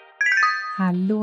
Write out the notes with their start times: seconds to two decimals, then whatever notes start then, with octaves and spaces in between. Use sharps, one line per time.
0.21 G#6
0.26 B6
0.32 G6
0.37 A6
0.43 D#6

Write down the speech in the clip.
Hallo